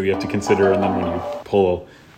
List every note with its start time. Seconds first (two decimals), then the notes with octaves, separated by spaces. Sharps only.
0.14 D4
0.47 F#3 B4 G#5
0.63 A#3 D#5
0.82 B3 C4 G#5
1.03 D5